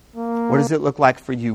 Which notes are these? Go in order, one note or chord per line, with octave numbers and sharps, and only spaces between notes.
A#3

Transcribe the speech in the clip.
What does it look like for you?